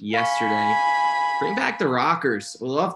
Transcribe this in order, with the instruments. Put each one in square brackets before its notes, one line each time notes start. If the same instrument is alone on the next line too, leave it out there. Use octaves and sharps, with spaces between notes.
[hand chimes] F5 C#6 [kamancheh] G#5 B5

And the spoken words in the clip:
yesterday. Bring back the Rockers. We'll love